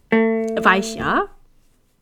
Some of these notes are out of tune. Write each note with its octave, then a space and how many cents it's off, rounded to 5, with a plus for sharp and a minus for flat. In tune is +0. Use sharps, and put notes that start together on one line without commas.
A3 +30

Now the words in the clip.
Weich, ja.